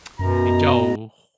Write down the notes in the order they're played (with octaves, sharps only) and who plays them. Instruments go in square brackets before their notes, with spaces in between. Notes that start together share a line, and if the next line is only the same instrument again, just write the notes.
[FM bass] F#2 [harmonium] B2 [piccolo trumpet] A#5